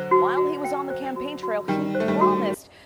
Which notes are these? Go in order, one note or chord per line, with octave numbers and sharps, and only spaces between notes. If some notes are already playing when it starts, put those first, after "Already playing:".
Already playing: D3 F#3 C5
F#4
F#4
G5
C5
F#4
F#4
D#3 G3 G5
C5
A3
D#3 G3
F#4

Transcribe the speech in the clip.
While he was on the campaign trail, he promised